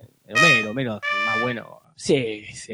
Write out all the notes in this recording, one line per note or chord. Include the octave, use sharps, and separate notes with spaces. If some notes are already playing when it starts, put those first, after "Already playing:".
D#5
D5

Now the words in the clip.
en Homero, Homero es más bueno Sí, sí.